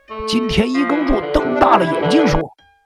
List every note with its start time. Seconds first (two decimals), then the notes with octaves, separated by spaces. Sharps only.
0.10 A3
0.74 F3
0.90 E3
1.06 F3
1.22 D3
1.38 C3 D4
1.54 D4
1.70 E4
1.86 E4
1.92 E3
2.01 D3 D4
2.17 E3 D4